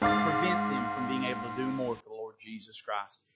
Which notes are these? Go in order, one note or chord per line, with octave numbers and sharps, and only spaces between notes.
G#2 F5 D6 A6